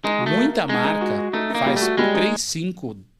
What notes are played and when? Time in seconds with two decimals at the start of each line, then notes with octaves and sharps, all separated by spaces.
0.04 G#3 D#4
0.20 F#4
0.26 A3
0.36 A#3
0.53 A#3
0.69 G#3 D#4
0.85 D#4
1.01 F#4
1.18 F#4
1.33 A3 D#4
1.50 A#3 D#4
1.66 G3
1.76 A3
1.82 F#4
1.97 G3 G#3
2.14 D#4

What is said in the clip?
muita marca faz 3, 5,